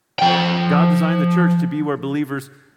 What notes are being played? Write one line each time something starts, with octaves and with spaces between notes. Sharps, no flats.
F3 G5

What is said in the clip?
God designed the church to be where believers